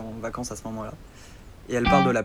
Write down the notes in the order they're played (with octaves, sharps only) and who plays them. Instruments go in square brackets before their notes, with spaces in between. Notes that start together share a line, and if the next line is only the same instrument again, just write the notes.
[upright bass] F#3 [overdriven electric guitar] G4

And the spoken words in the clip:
en vacances à ce moment-là. Et elle parle de la